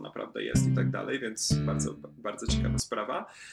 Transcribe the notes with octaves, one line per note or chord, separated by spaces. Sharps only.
C3 E3 G3 C4
D2 D3 A3
C2 C3 F3 A3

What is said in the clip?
naprawdę jest i tak dalej, więc bardzo, bardzo ciekawa sprawa.